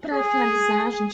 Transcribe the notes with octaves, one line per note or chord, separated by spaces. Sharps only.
G#4